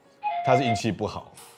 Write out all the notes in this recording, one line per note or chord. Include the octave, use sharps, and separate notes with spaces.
G#5
F5
F5
F5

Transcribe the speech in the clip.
它是运气不好。